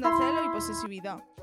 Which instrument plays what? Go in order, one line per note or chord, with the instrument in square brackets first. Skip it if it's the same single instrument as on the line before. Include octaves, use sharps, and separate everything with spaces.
[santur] E4 B5 C6